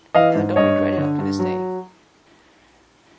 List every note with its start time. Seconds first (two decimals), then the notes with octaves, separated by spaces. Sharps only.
0.15 E3 D#5 F5
0.35 G#2
0.56 G2 C#5 D#5
0.78 G2
0.98 D3
1.19 G2
1.39 F#3